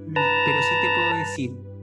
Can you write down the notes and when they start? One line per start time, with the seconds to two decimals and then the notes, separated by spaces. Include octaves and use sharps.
0.16 B4 A5 A#5